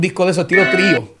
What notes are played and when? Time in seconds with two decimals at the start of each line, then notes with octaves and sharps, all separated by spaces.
0.53 C4 E5 F#5 A6 A#6 C#7